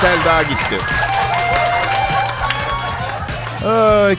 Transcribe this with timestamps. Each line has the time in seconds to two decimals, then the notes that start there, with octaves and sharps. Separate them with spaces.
0.10 C7
0.83 G#6
1.08 G5
1.30 F5
1.87 G5
2.42 C#6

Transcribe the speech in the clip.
tel daha gitti. Ee,